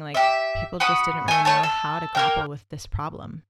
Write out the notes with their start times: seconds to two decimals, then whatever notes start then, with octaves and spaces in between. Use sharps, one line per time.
0.14 G4 E5
0.80 F#4 F#5 B5 D#6
1.28 A3 G#5
1.45 A3 C#5 A5
1.63 A4
2.15 A#3 A#4 G5